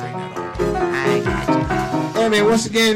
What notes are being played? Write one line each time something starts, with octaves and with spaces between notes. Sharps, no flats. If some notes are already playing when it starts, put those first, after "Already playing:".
Already playing: F#4
F#3
F2
C#3 F3 G#3
F#4
F2 F4
C#3 F3 G#3
C2
C3 D#3
C2 F#4
C3 D#3
F2
D#3 F#3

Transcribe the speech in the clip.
Bring that on. I got y'all. Hey man, once again,